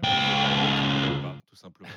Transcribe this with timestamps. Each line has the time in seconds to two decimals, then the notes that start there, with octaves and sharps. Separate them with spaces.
0.03 C#2 G5